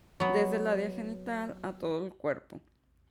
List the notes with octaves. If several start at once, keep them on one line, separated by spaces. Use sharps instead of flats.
F#3 B3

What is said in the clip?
desde el área genital a todo el cuerpo.